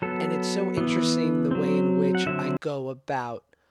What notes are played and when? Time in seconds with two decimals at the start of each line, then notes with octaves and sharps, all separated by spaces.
0.02 F#3 B3 A4
0.77 E3 B3
1.51 F#3 C4
2.15 F#5
2.26 D3 F#3 C4 E5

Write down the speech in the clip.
And it's so interesting the way in which I go about